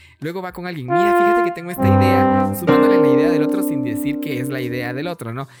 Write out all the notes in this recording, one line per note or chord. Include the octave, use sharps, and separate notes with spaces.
F4
G2 C4
C4 D4 A#4